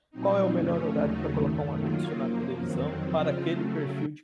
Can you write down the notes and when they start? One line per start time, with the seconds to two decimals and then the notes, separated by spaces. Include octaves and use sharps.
0.11 A#2 F#3 C4 D#4
0.52 F#2 C#3 F3 A3 C#4
0.94 D#2 C#3 F#3 A3 D#4
1.36 F#2 D#3 A3
1.78 D#3 F#3 A#3 F4
2.19 F#2 F3 A#3
2.61 F2 D#3 F#3 C4
3.03 C#3 F3 C4 F4
3.44 C#3 F#3 A3